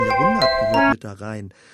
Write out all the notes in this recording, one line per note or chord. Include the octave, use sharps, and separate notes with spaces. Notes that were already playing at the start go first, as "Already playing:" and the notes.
Already playing: B4 C5
G5
E5
C#4 C#5 A#5